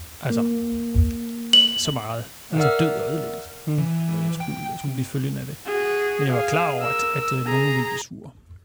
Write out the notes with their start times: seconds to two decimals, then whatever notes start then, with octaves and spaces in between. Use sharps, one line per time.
0.30 A#3
1.53 F#7
2.58 A#4 D5 E5 F#5 E6 F6
3.78 E3
4.41 G5
5.67 F#4 G#4
6.29 G#4 F5
6.81 A#4 E6
7.46 G#4 A#5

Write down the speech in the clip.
altså så meget. Altså mm. død og ødelæggelse mm. øh, skulle, skulle mm. blive følgende af det. Men jeg var klar over, at, at øh, nogen ville blive sure.